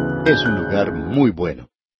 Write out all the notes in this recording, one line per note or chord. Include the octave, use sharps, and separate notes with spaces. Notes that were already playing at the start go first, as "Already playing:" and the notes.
Already playing: D2 C#3 E3 B3 F#6
G6
F#6